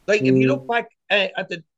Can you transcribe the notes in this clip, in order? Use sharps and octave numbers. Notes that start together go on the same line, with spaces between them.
C3